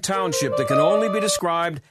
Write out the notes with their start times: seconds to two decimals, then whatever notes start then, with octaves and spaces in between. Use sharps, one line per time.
0.15 A#4
0.33 C5
0.52 D5
0.70 D#5
0.90 D5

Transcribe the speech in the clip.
Township that can only be described